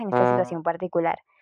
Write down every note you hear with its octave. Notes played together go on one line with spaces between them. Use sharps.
B2